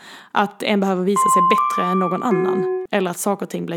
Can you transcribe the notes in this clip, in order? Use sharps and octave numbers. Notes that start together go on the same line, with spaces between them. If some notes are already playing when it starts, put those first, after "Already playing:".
C6
D6
F#4